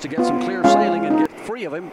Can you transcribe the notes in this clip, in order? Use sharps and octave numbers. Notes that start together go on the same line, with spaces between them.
B3 F4
G#3 C#4 F4 F5
D#4